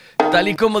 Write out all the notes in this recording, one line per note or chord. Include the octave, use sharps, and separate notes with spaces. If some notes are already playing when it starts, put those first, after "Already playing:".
D#3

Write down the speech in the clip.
tal y como